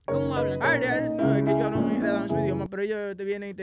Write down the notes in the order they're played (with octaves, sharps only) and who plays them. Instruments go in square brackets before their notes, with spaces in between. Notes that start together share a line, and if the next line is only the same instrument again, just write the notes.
[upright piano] F#1 F#2 D#3 A#4 C#5
B4 D#5
B1 A#2 A#3 C#4 A#4 C#5
D#4
C#2 C#3 G#3 C#4 E4
E4 G#4
A#1 A#2 G#3 C#4
E4
F#1 F#2 C#3 E3 E4 G#4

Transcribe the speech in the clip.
¿Cómo hablan? Ay, no, es que yo hablo enredado en su idioma, pero ellos te vienen y te